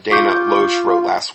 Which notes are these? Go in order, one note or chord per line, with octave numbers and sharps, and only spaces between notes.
F4 C#6 D6 G6